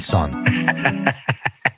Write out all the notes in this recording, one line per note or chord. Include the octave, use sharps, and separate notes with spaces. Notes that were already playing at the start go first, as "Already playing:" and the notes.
F#3 C#5 E5
B3 D4
E3
G3 C#4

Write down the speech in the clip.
sun.